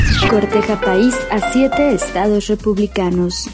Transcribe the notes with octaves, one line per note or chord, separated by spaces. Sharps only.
C2 C3 G3 D4 G4
A4
B4
C5
F5
F5
D5